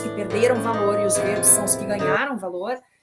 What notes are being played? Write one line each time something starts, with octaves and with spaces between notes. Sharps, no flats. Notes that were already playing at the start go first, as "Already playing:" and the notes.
Already playing: A2 E3 D4
A2 F3
C#4
D4
D#4
E2 C3 F3 E4
F4
F4
E4
D3 D#4